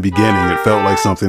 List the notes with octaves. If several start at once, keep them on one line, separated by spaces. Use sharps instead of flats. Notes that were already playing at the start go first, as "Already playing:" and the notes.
G4 B4
A#4
G4 A4